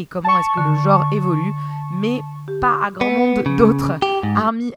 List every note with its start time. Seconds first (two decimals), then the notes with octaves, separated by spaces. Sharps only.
0.24 A5 C#6
0.57 D3
2.48 G4
3.01 B3
3.46 C#3
4.02 G4
4.23 G#2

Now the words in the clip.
et comment est-ce que le genre évolue, mais pas à grand monde d'autres. Army